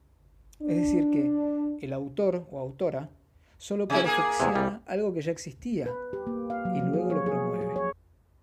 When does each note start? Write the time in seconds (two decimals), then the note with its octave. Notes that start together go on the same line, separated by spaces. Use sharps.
0.63 D4
3.90 C3 E4
4.04 A#3 G#4
4.40 E2 C3
4.55 C2 G3
5.86 B4
6.13 G4
6.27 A#3
6.50 F5
6.65 F#3
6.79 F3
6.94 G#4
7.10 C#5
7.26 G#4
7.61 G#4
7.76 C#5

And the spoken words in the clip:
Es decir, que el autor o autora solo perfecciona algo que ya existía y luego lo promueve.